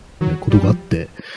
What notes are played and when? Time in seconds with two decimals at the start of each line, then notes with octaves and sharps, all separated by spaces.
0.21 D#3 F#3
0.50 G3
0.63 F3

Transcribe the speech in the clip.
ね、ことがあって、